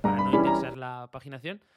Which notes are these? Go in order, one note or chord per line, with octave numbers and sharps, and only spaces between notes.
G2 A#5
B5
E3 G3 C#4 E4 B5
A#5